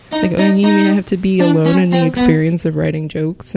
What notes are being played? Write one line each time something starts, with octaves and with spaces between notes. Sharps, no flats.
D#4
D#4
D#4
D4
C#4
C4
B3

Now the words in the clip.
Like, oh, you mean I have to be alone in the experience of writing jokes?